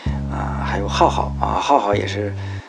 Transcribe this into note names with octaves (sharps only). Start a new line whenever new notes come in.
C#2
G2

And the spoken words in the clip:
啊，还有浩浩啊，浩浩也是。